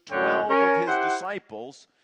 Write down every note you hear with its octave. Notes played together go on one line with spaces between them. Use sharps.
F#2 A2 D3 C#5 F#5 G5
C#4 A#4
E4 G4 C5 F#5